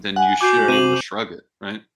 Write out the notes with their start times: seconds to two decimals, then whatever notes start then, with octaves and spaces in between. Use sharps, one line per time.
0.16 F#5 G#5
0.41 F#4 G#5 D6 G6 C7
0.68 C3 D#7 F#7